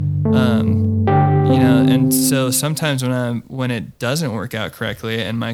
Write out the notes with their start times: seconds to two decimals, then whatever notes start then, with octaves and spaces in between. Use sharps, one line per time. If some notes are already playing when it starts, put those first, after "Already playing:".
Already playing: G2 D3
0.25 A3
0.67 G2
1.07 D3 G4
1.50 C4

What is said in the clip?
um you know and so sometimes when I'm when it doesn't work out correctly and my